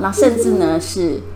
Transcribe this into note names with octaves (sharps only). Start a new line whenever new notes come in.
G#4
D4
A#3
A#4
F#4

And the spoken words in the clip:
那甚至呢是